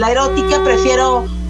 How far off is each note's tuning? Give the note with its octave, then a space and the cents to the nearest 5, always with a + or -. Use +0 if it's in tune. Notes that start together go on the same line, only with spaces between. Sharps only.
G4 -45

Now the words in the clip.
la erótica prefiero